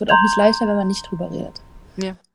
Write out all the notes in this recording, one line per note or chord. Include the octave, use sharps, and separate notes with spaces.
A#5 C6 G6 G#6 F7 F#7